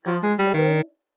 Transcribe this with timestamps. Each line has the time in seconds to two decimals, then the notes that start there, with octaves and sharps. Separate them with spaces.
0.07 F3
0.23 G#3
0.39 G3
0.54 D#3